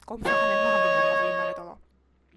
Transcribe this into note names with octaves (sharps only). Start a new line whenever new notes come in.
C#5 D#5